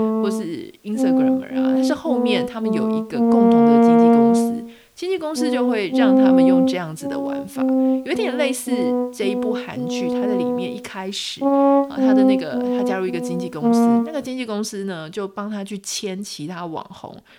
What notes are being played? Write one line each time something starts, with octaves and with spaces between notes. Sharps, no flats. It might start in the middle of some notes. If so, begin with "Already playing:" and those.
Already playing: A3
C4
C4
B3
A3
A#3
B3
C4
C#4
C4
B3
B3
B3
B3
C#4
C4
B3
B3
A#3